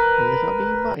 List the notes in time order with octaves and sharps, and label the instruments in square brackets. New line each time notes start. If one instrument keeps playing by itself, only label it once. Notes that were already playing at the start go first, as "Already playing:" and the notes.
Already playing: [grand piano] A#4 B4